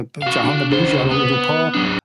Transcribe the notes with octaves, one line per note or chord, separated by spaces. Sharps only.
F#4 F5
D4
C#2 C5
B3
F#3 D4